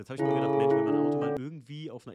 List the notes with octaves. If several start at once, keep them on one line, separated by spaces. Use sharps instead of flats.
C#3 E4
A4
G#4
A4
G#4
E4
D3 D4
C#4